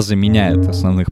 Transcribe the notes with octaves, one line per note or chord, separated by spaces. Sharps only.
F2
F#2
F2